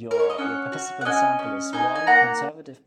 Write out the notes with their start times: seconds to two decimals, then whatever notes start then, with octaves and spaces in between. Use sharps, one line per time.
0.11 A#4
0.20 C#5
0.30 D#5
0.38 C#4 C#5 F#5
0.72 F#4
1.01 F#5
1.05 C#4 D#5 G#5
1.39 C#4
1.73 D#4 D#5 G#5
1.95 G#5
2.07 A#3 F#5 A#5